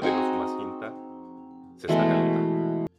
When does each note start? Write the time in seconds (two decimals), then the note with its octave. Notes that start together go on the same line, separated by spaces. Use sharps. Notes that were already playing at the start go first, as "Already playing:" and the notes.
0.02 C4 D#4 F#4 G#4
1.88 B2 E3 G#3 A3